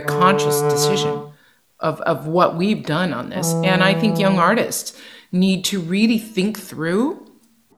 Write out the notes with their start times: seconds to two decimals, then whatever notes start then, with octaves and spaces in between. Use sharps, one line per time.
0.03 D3
3.35 F#3
3.41 E3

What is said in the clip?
conscious decision of, of what we've done on this. And i think young artists need to really think through